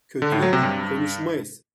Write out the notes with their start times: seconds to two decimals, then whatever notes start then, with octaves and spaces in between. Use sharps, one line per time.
0.22 D3
0.32 A2
0.42 F#3
0.53 C3
0.63 G2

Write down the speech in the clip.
kötü konuşmayız.